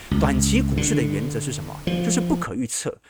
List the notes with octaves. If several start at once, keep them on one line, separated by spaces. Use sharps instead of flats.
C#2
D3
F3